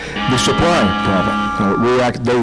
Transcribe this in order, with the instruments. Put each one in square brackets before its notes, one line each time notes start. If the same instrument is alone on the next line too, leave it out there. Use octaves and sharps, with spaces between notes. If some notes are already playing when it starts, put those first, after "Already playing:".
[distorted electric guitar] G#2 [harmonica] C#4 D6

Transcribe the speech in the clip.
the supply problem. Uh, We they,